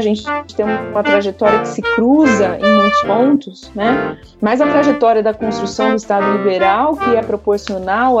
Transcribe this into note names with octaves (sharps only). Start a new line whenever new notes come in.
D4
A#2 F3 A3 C4
D4
D3 F3 A#3 A4
A#4
A2 A3 C4 C5
D5
C3 D#3 A#3
G2 D#3 A3 C4 F4
A2 F3 A3 D4
G2 D#3 A#3
C4
C3 G3 C4 D#4
F4
A2 G3 A#3 G4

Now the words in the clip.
gente tem uma trajetória que se cruza em muitos pontos, né? Mas a trajetória da construção do Estado liberal, que é proporcional